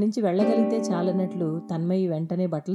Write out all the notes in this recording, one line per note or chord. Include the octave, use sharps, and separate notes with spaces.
A3 A#3 C4 D4 G4